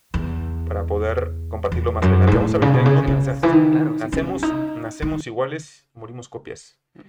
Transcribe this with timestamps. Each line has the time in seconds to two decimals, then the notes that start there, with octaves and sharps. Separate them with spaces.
0.14 E2
1.72 E2
2.02 F#2
2.27 G#2
2.32 A2
2.62 C#3
2.73 B2
2.85 C#3
3.07 C#3
3.43 E3
3.52 D#3
4.12 C#4
4.42 D#4
5.02 D#4